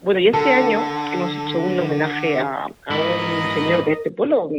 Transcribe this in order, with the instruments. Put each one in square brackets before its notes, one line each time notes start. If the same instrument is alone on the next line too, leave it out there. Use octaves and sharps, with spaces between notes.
[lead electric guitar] D3 [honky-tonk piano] A4
[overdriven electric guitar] G#2 E3 [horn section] D#4 A#4 D#5 [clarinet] B5